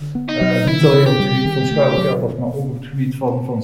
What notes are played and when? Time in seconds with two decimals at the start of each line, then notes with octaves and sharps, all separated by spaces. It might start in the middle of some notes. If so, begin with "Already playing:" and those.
Already playing: D3
0.15 B3
0.29 D#4
0.41 F#3
0.67 D#3 E4
0.93 C4
1.06 G4
1.20 G3
1.45 D#3
1.71 A3
1.97 F#3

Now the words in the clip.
Uh, niet alleen op het gebied van schuilkelders, maar ook op het gebied van, van